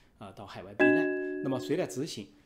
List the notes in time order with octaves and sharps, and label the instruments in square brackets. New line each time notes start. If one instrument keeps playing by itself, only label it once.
[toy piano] D4 D#5 [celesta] F#4 G#6 E7